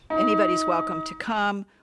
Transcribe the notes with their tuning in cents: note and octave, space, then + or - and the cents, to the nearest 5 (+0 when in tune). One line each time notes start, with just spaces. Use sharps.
D#4 +30